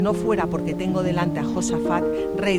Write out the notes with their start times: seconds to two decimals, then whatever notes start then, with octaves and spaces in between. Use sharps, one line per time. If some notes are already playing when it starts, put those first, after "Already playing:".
Already playing: G#3
0.08 F3
0.24 F3
0.40 F3
0.56 D4
0.72 D4
0.88 D#3
1.04 D#3
1.21 D4
1.36 A#3
1.53 A#3
1.69 A#4
1.85 D#4
2.01 A#4
2.17 G4
2.34 G4